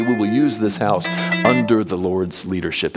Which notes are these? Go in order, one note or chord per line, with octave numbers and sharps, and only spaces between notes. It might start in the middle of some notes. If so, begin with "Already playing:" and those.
Already playing: F4
E4
G3
F3
D3
E3
F3 E4
E4
E4
D4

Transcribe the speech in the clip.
We will use this house under the Lord's leadership.